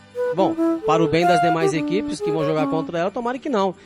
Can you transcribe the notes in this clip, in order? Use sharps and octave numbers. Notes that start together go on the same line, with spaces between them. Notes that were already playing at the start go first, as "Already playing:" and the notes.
B4
E4
E4
A4
F5
G4
D4
G#4
C#5
C#4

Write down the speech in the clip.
Bom, para o bem das demais equipes que vão jogar contra ela, tomara que não.